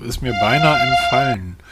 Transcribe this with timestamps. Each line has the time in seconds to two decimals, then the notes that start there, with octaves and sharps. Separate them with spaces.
0.24 F5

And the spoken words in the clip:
ist mir beinahe entfallen.